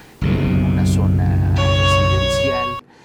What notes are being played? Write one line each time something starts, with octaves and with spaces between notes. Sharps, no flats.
F#1 B1 C3
C#5